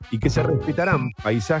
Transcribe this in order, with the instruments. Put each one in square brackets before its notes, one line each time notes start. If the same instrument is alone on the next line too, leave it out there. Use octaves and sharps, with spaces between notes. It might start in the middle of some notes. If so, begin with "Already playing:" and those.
[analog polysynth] A1 [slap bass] A2 F3
[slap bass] G2 [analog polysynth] B2 G#4
[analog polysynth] D7 D#7
[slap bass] D3 G3 A3